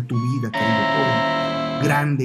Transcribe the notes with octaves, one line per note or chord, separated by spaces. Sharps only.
C#6
D#2 C#4 E4 C5 E5 A#5